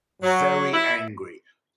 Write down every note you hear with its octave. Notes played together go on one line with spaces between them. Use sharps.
F#3
E4